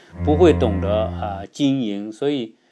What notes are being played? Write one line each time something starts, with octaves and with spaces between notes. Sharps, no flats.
F2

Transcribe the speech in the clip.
不会懂得啊经营，所以